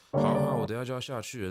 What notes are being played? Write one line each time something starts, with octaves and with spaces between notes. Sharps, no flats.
D3 G3 A#3 D4 C#5
D5